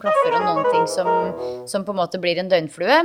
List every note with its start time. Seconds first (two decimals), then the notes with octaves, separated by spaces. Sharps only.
0.06 D#5
0.15 C#5
0.22 B4
0.31 A#4
0.40 G#2 G#4
0.56 G#3 C#5
0.65 B4
0.72 G#2 A#4
0.88 E3
1.05 G#3 A#4
1.21 E2
1.38 B2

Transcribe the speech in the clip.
klaffer, og noen ting som, som på en måte blir en døgnflue.